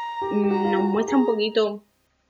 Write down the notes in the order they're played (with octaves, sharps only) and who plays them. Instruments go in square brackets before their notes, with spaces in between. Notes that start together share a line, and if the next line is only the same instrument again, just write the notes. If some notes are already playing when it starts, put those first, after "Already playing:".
Already playing: [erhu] A#5
[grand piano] G4
G4
[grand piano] F#4 [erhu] A#5
[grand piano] F4
F#4
G4
[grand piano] G#4 [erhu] A#5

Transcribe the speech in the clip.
Mm, Nos muestra un poquito